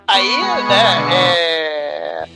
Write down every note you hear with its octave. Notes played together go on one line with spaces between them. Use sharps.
B3 C#6
G#3
B2
D3